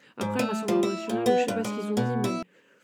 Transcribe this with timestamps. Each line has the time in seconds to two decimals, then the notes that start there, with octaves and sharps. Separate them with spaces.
0.21 G#2
0.39 A3
0.68 F3
0.83 E4
1.09 A#2
1.26 B3
1.48 G2
1.64 G#3
1.97 B2
2.24 E4